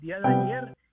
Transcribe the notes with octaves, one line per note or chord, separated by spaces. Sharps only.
C3 G3 B3 G5